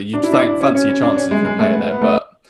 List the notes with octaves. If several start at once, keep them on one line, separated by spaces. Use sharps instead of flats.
D4
E4
D4
D4
C#4
C#4
C#4
D4
C#4
G#3
G#3
A3
B3
B3
A3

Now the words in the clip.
You'd th- fancy your chances if you're a player there, but